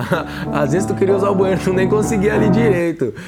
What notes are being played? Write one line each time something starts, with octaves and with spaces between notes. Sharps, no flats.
D2
D3 A3
A2
A3 C4 G4 D5
D2
C3 F3 A#3
D2
C3 F3 A#3 D#4
F3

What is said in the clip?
às vezes tu queria usar o banheiro, tu nem conseguia ali direito.